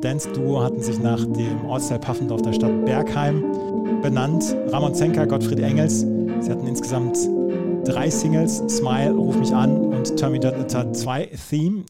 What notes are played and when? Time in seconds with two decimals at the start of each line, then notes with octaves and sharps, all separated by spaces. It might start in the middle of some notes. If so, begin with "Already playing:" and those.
Already playing: D#4
0.09 A#4
0.24 G3
0.39 A#4
0.54 A#4
0.69 A3
0.84 A#4
1.00 A#2
1.15 A#2
1.30 D4
1.46 D3
1.61 D3
1.77 D4
1.91 D4
2.06 F4
2.22 D4
2.37 A3
2.52 A4
2.66 A4
2.82 A4
2.97 A4
3.13 G3
3.28 G3
3.43 D4
3.58 G3
3.73 A3
3.88 A3
4.03 D4
4.18 A3
4.33 D#4
4.49 C4
4.65 D#4
4.79 F3
4.94 F4
5.09 A2
5.25 A2
5.40 A2
5.55 C4
5.70 A3
5.86 F4
6.00 C4
6.16 F3
6.31 A#3
6.47 F3
6.61 A#3
6.76 D4
6.92 F4
7.07 F4
7.22 G3
7.36 C4
7.53 F3
7.67 F3
7.83 C4
7.97 D3
8.12 A3
8.27 D3
8.43 A3
8.58 A#4
8.73 A#4
8.89 A3
9.04 G4
9.18 F3
9.34 A3
9.49 C4
9.64 C4
9.80 D#3
9.94 A#4
10.09 D#3
10.25 D#4
10.40 C4
10.55 C4
10.70 A#2
10.85 A#2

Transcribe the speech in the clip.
Dance Duo hatten sich nach dem Ortsteil Puffendorf der Stadt Bergheim benannt. Ramon Zenker, Gottfried Engels. Sie hatten insgesamt drei Singles, Smile, Ruf mich an und Terminator 2 Theme.